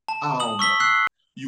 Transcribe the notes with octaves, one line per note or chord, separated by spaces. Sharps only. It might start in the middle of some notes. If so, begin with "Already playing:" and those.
A5
D#6 F#7
C#6 E6 B6 G7
E6 F#6 C7